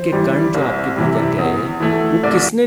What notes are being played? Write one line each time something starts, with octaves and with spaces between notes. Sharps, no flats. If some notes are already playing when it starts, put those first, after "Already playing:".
Already playing: C5
E3 G3
C2
C3 E3 G3
E2
E3 A3
C2 D5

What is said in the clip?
के कण जो आपके भीतर गए, वो किसने